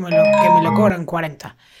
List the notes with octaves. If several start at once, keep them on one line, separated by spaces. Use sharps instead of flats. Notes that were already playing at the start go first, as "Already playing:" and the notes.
C#3 G#3 D#5
D#5
B5
A#5
A#2 G#3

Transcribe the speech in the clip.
me lo, que me lo cobran 40.